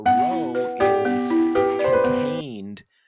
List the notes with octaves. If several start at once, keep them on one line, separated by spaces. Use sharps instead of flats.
B3 F#5
E4
B4
G4 D5
B3
E4
G4 B4
D5
C5
B4
B3